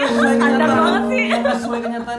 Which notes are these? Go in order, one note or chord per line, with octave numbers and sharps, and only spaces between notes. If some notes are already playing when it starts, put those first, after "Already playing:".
A#2 A#3
C3
G#3
G#3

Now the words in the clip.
ya nggak sesuai standar kenyataan- banget sih yang nggak sesuai kenyataan